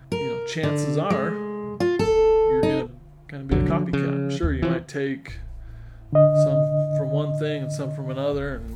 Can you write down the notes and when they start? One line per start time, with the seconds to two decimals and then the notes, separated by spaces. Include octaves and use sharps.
0.12 A#4
0.63 D3
1.10 G#3
1.80 F4
1.99 A4
2.63 D#4
3.51 B1 F2 D3 F#3
3.68 E3 F3
3.93 C#3
4.43 D#2
4.62 E3 F3
6.12 D3 D#5